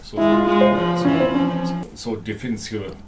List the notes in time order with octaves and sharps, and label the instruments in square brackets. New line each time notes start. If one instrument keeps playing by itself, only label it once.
[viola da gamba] G#3 [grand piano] E4
[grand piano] F4
[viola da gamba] G#3 [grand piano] F4
[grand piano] C5
[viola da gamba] F3 [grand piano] F4
[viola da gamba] E3 [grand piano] C#4
[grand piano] C4
[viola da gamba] F3 [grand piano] C#4